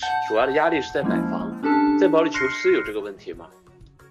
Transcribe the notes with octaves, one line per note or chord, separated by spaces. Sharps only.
F#5 A5 G6
F3 G#3 A#3 C#4 E4
C#4 D4 G4 A4 A5
C6 F6 F#6 A#6 C7 C#7